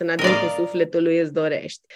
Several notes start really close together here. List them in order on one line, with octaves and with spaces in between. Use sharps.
A#4 D#5 D5 F5